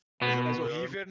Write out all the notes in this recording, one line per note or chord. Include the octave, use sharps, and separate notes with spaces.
B2 B3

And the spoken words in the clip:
Mas, eu mas não, o River eu...